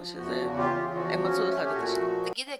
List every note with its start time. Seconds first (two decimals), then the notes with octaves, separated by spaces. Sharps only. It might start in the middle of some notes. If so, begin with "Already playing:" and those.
Already playing: F3
0.18 E2 F#4
0.44 C#3 F#4
0.57 F4 G4
0.70 E2
0.86 F4
0.95 F3 F#4
1.23 C#4
1.47 A3
1.64 G4
1.74 A#2 F#4
1.99 F3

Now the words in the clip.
שזה... הם מצאו אחד את השני. תגידי,